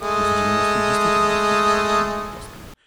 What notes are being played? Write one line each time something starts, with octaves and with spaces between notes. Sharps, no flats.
G#3 A3 D#6